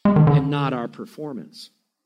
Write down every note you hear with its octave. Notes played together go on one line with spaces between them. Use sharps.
G#3
D#3
D3